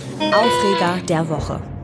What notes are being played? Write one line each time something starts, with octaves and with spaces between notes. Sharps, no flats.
D#4
D#5
B4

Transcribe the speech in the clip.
Aufreger der Woche.